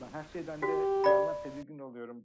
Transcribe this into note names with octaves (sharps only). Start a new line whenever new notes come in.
F#4 G4
D5 B5